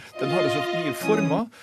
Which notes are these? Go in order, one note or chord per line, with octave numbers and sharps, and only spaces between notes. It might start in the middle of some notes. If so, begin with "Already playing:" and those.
F4 D#5
E3 C#4 D#6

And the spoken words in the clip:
den altså, gir former